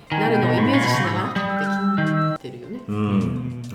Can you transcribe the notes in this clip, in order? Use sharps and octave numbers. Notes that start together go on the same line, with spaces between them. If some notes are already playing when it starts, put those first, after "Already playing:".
D#3 G#5
G5
B2
G5
B2
A#5
G#2 C#6
B5
A#2 C#6
B2 B5
C#3 C#6
G#2 E6
D#6
G3 D#6
E6
G6
E6
D#3 G6
E6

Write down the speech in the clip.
なるのをイメージしながら買ってきてるよね、ううん。